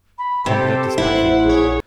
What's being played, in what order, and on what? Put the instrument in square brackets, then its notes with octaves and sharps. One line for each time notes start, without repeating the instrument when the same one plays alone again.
[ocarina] B5
[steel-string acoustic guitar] C3 [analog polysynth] G4 A4 [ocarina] C5
[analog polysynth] A1 F#5 [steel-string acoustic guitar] E4
[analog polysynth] A#1 C#5 [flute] G#4